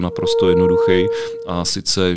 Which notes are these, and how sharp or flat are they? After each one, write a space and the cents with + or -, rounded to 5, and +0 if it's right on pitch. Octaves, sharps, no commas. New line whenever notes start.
A#4 -15